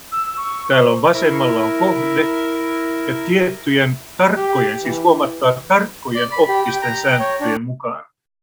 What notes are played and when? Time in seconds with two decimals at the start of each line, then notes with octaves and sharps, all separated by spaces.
0.12 E6
0.37 C#6
0.78 C5
1.13 E4 A#4 E5
4.37 G4
4.82 E3
6.15 D5
6.32 B5
6.48 G4
6.68 G5
6.82 A#5
7.07 G5
7.20 C#5
7.41 D4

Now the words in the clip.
Täällä on vasemmalla on kohde ja tiettyjen tarkkojen, siis huomatkaa tarkkojen optisten sääntöjen mukaan,